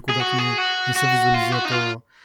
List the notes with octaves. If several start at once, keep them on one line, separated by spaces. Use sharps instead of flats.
G#4
F#4
G#4
F#4
F#4
F4
F#4
D#4
F4